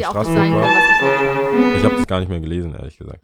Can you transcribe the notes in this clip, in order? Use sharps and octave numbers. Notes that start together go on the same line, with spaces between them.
E3
A5
C#3
B3